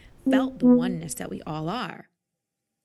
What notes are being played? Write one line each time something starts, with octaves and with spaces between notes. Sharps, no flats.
C4
B3